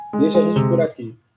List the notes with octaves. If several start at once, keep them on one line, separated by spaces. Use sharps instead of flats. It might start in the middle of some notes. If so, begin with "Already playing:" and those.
Already playing: G#5
G#3
G#3
C3